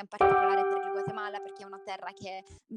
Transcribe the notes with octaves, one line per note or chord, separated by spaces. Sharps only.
G4 F#5 G5 D6 E6